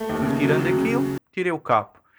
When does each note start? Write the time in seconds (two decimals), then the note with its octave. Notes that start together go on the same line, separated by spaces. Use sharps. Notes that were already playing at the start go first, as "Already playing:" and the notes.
Already playing: A3
0.09 D#2
0.27 C#3
0.44 F#3
0.60 F#3
0.77 C#3